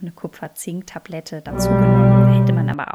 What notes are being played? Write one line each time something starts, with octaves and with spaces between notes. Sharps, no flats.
B1 G3